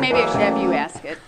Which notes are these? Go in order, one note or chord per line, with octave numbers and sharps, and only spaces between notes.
E3 F#3 A#3 B4 D#5 F5 G#5 E6
A3 C#4 G5